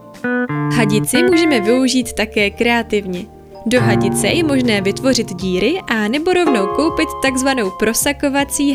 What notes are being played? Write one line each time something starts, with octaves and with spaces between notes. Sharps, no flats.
B3
D3
B3
F4
A#2 C#3 G4
F4 G#4 C#5 C6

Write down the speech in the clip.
Hadici můžeme využít také kreativně. Do hadice je možné vytvořit díry a nebo rovnou koupit takzvanou prosakovací